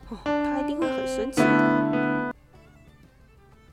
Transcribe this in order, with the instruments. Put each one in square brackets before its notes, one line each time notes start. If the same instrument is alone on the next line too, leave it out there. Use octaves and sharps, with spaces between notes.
[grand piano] D4
C4
[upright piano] D3 A3 E4 [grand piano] B3
[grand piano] B3